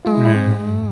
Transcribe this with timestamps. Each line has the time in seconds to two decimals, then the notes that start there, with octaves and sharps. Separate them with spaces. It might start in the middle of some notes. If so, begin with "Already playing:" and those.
0.05 F4
0.15 E4
0.25 E4
0.35 C4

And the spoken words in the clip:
음.